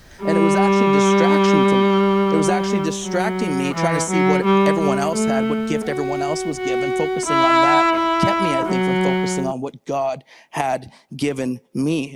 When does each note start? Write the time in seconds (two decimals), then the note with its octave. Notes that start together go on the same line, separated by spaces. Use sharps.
0.24 G3
3.04 F#3
3.74 E3
4.10 F#3
4.45 G3
4.81 G3
5.15 A3
5.86 F#4
6.55 F#4
7.26 E4
7.96 E4
8.66 F#3